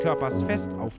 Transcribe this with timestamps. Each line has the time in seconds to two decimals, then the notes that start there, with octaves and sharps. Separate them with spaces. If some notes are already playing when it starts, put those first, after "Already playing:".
Already playing: C#4 G#4 B4
0.31 F#2